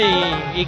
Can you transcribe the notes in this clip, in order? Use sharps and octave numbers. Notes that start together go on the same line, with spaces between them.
A4
C#4
F#4
G#4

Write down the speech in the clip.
Y,